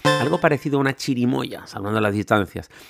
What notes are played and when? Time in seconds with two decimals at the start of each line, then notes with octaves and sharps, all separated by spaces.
0.05 D3 C5 A6